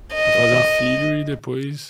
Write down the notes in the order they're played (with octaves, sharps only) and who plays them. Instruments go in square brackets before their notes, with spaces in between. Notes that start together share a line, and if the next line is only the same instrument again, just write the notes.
[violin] D#5